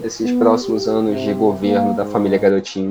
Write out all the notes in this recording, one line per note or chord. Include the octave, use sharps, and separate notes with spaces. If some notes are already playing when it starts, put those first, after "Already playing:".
B3
G4
C3
A#3
G#2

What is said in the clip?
desses próximos anos de governo da família Garotinho